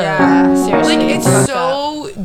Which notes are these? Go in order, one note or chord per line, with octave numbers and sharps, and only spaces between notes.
F#3 C#4 F#4
D#3 A#3 D#4 F#4
C3 F#3 C4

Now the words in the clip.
Yeah, seriously, Like, it's it's, so